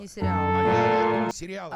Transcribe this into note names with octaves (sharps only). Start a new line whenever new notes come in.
F#2 A4
A#2 A3 F4